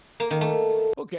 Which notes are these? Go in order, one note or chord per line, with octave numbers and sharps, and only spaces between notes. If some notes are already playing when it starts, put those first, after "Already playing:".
A#3
D#3
A3